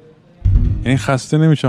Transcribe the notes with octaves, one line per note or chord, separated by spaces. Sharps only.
G2
B2
G#2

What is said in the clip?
یعنی خسته نمیشم.